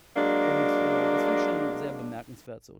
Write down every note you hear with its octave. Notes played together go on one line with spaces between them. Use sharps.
F#3 G#3 A#3 D4